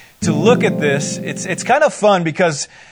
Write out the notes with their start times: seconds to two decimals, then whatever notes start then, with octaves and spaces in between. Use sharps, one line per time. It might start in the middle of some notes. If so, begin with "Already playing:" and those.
0.22 B2 D3 F3 G#3 A3
0.46 F3 G3 C4 G4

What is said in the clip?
to look at this, it's, it's kind of fun because